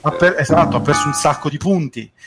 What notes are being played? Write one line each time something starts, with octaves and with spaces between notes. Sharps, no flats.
C5
A1 G2 C#3
G#5 D6 D#6 F#6 A6 C#7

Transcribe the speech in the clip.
Ha per, esatto, ha perso un sacco di punti